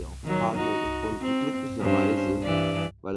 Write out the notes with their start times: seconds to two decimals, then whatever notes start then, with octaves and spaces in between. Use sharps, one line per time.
0.24 D#3 F#3
0.56 D#4 F#4
1.20 C4
1.80 G2 C#4 C5
2.43 G2 E3 D5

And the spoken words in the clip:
ja auch einen Partner gefunden. Glücklicherweise weil